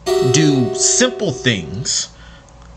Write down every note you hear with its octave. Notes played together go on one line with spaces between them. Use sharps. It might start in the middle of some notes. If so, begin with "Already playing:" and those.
D#4 F#4 G4 E5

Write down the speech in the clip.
do simple things